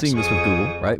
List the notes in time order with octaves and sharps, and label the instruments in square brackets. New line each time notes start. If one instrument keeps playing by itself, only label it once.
[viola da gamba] F2 [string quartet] G#4 C#6 D#6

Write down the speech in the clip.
seeing this with Google, right?